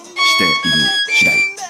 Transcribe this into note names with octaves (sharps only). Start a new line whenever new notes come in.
C#6
G#6
D7